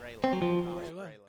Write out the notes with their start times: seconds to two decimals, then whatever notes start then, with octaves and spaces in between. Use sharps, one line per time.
0.24 C4
0.33 F#3
0.42 F3